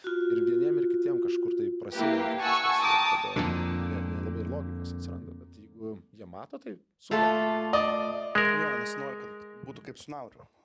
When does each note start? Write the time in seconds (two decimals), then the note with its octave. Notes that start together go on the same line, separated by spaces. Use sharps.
0.04 F4 F#4
1.92 A#3 E4 G4 B4
2.40 F#5 G#5 A5 C#6 E6
2.81 G5 A5 A#5 D6 D#6
3.36 F2 A#2 D3
7.11 A#2 A3 F4 A4
7.73 D5 D#5
8.35 G#3 A#4